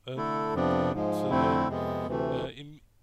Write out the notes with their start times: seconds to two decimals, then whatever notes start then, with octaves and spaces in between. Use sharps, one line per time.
0.16 D3 A3 E4 A4
0.54 F2 C3 F3 B3 D4
0.93 G#2 F3 G#3
1.30 F2 D3 A3 C4 E4
1.68 F2 C3 G#3 B3
2.06 D2 C3 E3 A3